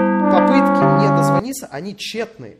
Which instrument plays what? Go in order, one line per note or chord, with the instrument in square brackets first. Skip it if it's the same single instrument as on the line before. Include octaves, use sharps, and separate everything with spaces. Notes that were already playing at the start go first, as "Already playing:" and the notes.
Already playing: [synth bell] G3 B3 E4
[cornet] D4
[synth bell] G3
[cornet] C#4
[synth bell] D3